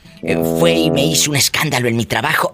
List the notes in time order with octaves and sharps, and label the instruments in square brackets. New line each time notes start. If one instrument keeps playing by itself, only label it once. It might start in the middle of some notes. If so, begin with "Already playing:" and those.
[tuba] E2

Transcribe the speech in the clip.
eh, fue y me hizo un escándalo en mi trabajo.